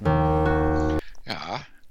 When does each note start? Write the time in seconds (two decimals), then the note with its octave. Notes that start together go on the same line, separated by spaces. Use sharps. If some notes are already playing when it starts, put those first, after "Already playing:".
0.05 D#2
0.45 F#4